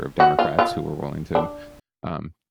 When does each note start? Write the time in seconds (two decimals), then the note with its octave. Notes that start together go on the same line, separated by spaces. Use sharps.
0.20 F#4
0.39 F4
0.59 F4
1.35 D4